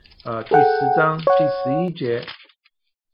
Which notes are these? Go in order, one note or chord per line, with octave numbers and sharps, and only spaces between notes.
G#4 A4 F#5 G5
C#5 F#5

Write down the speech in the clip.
呃，第十章第十一节。